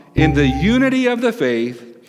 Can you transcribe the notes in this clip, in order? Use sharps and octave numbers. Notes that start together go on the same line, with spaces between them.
C2 A#2 C#3 G5